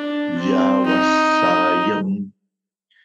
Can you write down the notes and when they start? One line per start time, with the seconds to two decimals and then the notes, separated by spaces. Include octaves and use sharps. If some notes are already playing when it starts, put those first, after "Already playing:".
Already playing: D4
0.38 C4
0.86 D#4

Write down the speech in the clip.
vyavasayam